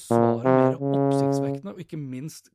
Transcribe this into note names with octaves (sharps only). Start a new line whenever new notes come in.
A#2
C3
C#3